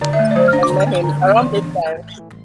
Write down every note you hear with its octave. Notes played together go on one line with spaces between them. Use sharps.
D3 D5
E5
A3
D5
F#3 C5
D4
D3
C4
D3
B3
E3 D5
D4